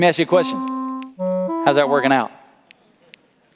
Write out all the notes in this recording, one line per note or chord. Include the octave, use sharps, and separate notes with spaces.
C4
F#3
E4
B3